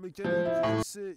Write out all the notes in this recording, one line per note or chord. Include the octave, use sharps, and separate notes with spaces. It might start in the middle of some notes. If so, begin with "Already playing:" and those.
F3
E4
A2